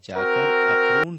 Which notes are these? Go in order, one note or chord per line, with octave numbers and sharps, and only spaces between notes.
C4 F#4 A#4